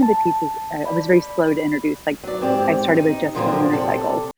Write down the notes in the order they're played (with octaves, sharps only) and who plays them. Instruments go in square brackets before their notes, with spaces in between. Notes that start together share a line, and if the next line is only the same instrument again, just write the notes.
[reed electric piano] A5
[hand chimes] D5 B5
[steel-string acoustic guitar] F#3 D5
G#2 C4 G4 D5
D#4
A#2 D3 F3 F#3 A#3 C4
C3 A4 D5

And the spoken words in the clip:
of the pieces uh, i was very slow to introduce like i started with just the lunar cycles